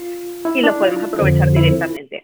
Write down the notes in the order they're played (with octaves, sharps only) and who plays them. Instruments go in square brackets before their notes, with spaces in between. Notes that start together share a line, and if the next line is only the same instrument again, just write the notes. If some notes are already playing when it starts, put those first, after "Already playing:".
Already playing: [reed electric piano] F4
E4
D4
F4
[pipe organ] F2 D3 F3
[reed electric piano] E4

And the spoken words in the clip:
y los podemos aprovechar directamente.